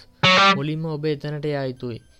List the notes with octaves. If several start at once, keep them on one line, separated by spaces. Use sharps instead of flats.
F#3
G3